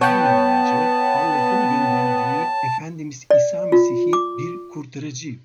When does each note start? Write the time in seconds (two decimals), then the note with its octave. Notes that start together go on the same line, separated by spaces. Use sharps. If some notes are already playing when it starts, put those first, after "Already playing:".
0.01 B3 C#5 G5 A5
3.31 D5
3.72 F4
4.13 D6